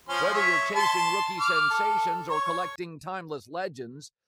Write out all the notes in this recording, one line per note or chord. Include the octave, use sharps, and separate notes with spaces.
F3 C#4 C6
C#5 E5
A5 C6
D6 F6
A4
C#5